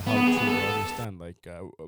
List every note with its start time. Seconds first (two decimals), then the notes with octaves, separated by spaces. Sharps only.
0.07 B3
0.17 B3
0.27 G#4
0.37 B3
0.47 A4